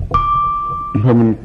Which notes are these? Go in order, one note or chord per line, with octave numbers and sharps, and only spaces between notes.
D6